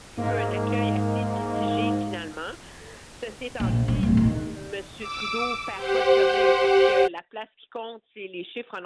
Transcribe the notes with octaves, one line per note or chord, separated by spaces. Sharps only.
G#2 A#3
A#1
G2
D1
D#3
D6 E6
G4 C5 F#5